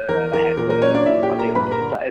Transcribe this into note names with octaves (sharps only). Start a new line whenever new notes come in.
E2 A#4
E2 A#4
A#2 A#4
A#4
F#3 C#4 C#5
D4 D5
A#2 E4 E5
G4 G5
A#2
A#4 A#5
G2 B4 B5
A#4 A#5
D3